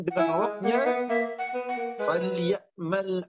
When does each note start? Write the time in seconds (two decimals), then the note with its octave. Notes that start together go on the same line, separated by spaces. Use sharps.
0.10 F#5
0.18 E4 G#5
0.41 G#3
0.64 A#3 F#5
0.75 E5
0.86 B3 F#5
1.09 A#3 E5
1.39 F#5
1.54 B3
1.69 F#5
1.76 A#3
1.99 G#3 B4
2.22 F#3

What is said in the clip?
dengan Robnya. Falyamal